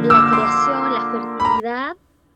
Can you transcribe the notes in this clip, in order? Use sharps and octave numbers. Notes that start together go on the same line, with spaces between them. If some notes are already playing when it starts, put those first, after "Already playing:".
Already playing: D3 F3 A#3
D6 E6
C6 D6
B5
A#5